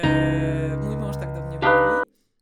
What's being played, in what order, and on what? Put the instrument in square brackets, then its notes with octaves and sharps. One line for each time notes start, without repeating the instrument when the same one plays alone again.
[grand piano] C#2 [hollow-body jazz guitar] D#4
[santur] D4 D#4 B4 [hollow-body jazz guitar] G4 F5